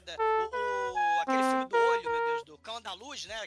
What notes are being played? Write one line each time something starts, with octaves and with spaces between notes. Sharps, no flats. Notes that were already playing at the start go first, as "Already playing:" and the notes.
A4
B4
G#5
C4
A#4
A#4